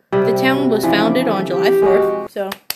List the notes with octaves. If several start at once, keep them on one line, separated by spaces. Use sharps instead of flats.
C3 G3
G#1 F#4
E3 F3 C#4 D4 D5
D2 C3 A3
G4
G#3 F#4